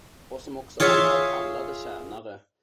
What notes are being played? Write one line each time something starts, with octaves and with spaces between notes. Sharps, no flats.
F4 G#4 C#5 E5 F5